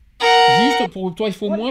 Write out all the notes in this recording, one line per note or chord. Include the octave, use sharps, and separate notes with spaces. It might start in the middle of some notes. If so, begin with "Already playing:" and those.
A#4 F#5